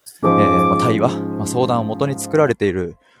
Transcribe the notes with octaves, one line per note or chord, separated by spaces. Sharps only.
G#2 F3 G#3 C#4 D6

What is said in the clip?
えーまあ、対話、まあ、相談を元に作られている